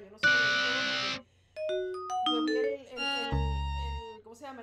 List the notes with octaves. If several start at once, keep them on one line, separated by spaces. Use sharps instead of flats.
C4 D5 F#6
D#5
F#4
D#6
F#5
D#4
A4
C#5
C#4 F6
C#2 A#5